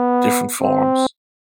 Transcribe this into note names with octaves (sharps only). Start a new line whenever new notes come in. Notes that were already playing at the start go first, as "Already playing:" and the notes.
Already playing: B3
C4